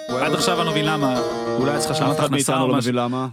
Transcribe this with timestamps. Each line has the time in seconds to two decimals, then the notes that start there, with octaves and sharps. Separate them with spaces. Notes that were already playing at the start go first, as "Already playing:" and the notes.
Already playing: D#4
0.09 A#3
0.24 A#3
0.40 A#3
0.55 G#3
0.69 G#3
0.84 G#3
1.01 G#3
1.15 A#2 E4
1.30 A#2
1.46 A#2
1.60 A#2
1.76 D#3
1.91 D#3
2.05 D#3